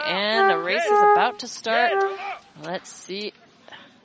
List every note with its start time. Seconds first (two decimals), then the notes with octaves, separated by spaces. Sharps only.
0.35 G4
0.87 G#4
1.90 G4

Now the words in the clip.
And the race is about to start. Let's see